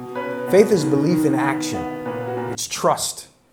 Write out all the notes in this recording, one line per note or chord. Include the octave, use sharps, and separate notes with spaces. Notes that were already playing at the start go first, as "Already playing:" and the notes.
Already playing: B2
C#4 B4
B2
D#3
D#3
B3
B3
A#2 B4
F#4
A#2